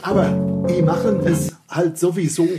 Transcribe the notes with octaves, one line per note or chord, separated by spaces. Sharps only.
F#2 C#3 F#3 A3 C#4 C#5
C5
B4
B4
C5
F2 D3 G3 A#3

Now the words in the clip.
Aber die machen es halt sowieso.